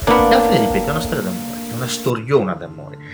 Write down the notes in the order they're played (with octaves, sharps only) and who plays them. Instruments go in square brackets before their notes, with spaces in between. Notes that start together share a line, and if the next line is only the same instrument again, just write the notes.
[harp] A#3 [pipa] B3 D4